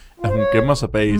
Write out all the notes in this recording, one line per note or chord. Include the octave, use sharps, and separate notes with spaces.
F4
C5
C#5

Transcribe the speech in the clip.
at hun gemmer sig bag mm.